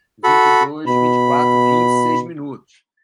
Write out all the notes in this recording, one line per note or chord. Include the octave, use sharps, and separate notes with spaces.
F#4 A4 B5
B2 B5